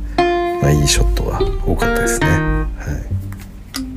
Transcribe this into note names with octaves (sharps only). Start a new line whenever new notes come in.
F4
A#3
D#3